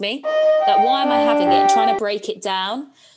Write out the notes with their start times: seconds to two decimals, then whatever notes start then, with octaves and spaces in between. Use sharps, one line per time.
0.25 D#5
0.62 G5
1.04 D4
1.46 G4